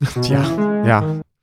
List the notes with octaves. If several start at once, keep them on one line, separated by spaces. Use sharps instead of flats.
B2
C#3
E3
G#3
D#3